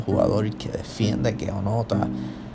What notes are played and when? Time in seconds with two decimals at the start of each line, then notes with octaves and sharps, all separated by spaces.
0.12 B2 G3 B3 D#4
1.02 B2 G3 B3 D#4
1.92 B2 G3 B3 D#4